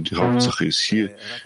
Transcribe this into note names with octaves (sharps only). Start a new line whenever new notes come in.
B2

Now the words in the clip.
Die Hauptsache ist hier,